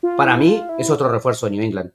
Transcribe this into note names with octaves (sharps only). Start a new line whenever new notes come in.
F4
E4
F4
E4